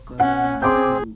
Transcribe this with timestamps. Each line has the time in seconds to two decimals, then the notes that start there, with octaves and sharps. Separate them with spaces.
0.20 C#4 F#5
0.62 C4 G#4 C6 D6 G6